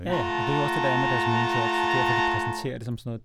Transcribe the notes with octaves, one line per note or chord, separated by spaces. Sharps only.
A3 F4 F#5 A5 A#5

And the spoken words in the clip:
Ikke? Ja, ja, og det er jo også det, der er med deres moonshots. Det er derfor, de præsenterer det som sådan noget.